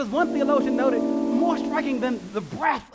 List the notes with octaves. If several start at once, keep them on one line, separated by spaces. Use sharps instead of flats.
G3 A#3 C#4 D4 E4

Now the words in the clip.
as one theologian noted, more striking than the breadth